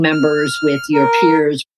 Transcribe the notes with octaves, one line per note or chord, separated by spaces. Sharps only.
F6
A#4